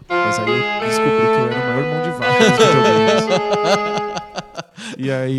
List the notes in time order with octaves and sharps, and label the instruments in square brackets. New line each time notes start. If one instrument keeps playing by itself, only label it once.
[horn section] F3 F4
G#3 G#4
A3 A4
B3 B4
B3 B4
A3 A4
G#3 G#4